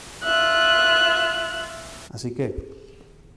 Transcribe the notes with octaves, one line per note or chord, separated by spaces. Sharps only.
F4 E5 F#6